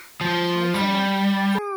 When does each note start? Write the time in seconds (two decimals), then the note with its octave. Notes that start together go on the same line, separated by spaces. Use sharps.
0.21 F3
0.74 G3